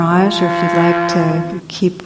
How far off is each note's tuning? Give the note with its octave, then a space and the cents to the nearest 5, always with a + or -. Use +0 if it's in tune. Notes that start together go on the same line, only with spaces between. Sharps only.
F3 -30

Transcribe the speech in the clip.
eyes, or if you'd like to keep